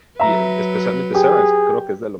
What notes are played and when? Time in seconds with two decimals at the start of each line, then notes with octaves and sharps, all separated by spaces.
0.20 F#3 B4 E5 A#5
1.15 G4 G#4